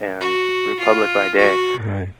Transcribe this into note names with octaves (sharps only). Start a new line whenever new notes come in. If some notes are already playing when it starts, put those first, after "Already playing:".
F#4
F4
F#4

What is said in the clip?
and Republic by day. Right.